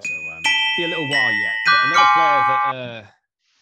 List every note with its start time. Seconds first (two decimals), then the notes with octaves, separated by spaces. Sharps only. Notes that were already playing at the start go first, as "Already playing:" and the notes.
0.05 D#7
0.44 A5 B6 D7 E7 G7
1.11 A#6 B6 F#7
1.66 D6 F#6 G6 B6 D#7
1.94 G#5 C6 D6 F6 C#7